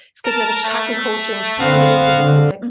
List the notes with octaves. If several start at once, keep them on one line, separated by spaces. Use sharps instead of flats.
A#4 A5
A3
D3 B3 C4 F#4 F5
D3